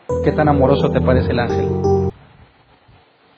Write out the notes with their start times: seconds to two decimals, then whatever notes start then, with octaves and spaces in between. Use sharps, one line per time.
0.09 E1 B4
0.27 G3
0.44 E1
0.62 G3
0.79 E2 A4
0.97 E1
1.14 F#1
1.32 F#1
1.49 F#1 G4
1.67 F#3
1.84 F#1 G4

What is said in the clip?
¿qué tan amoroso te parece el ángel?